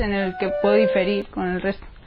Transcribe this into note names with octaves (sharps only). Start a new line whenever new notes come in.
F#5
D5
C5